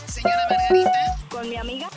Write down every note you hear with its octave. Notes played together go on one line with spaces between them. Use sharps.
F5
F#5
F#4
F#5